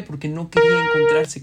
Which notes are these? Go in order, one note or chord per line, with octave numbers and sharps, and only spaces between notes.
A#4